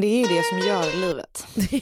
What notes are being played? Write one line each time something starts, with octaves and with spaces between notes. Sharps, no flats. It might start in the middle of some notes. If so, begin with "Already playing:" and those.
A#4
B4
C5